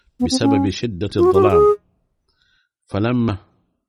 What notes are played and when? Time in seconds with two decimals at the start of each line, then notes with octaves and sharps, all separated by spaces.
0.20 B3
0.31 C4
0.42 C#4
1.18 F4
1.26 F#4
1.34 G4
1.42 F#4
1.51 G#4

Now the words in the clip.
بسبب شدة الظلام. فلما